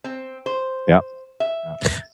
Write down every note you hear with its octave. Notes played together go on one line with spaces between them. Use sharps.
C4
C5
E5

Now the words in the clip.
Ja. ja.